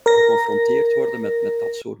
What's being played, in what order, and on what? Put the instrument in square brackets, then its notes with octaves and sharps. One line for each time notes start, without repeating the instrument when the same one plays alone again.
[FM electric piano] A#4 A#6